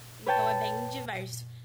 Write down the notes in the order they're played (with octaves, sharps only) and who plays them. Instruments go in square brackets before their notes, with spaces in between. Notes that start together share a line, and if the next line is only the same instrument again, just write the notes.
[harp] B4 C#5 G5 A5